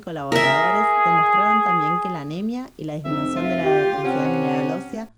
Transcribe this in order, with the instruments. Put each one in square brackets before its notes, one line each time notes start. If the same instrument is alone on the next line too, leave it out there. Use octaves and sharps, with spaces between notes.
[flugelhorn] G#4 [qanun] A#4 E5
[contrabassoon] F1 [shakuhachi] D#4 [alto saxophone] E5
[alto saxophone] F4 [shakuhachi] E5
[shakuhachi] G4
[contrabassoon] C3 [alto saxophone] C#4 [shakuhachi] F#5